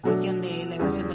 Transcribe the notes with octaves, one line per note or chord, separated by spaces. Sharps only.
B2 F#3 A3 D4 A4
E2 C#3 G3